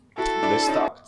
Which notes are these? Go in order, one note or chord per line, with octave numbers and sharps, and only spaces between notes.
E4 F#4 A4
D4 E4
C#4 D#4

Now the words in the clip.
Десь так.